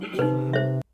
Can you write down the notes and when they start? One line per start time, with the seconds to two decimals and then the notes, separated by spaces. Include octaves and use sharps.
0.19 C3 D#4 B4
0.53 C5 E5